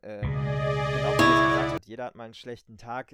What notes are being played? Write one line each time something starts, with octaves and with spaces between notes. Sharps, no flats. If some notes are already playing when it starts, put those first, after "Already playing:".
C#2 B2 G#4 D5 D#5
E4 C#5 D5 E5 F#5